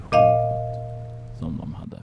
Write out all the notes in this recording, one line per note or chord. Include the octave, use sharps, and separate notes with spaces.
A#2 D#5 F5